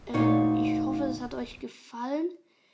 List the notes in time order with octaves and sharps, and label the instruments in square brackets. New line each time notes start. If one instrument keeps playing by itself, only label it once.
[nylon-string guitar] D2 A#2 D#4 C#5 F5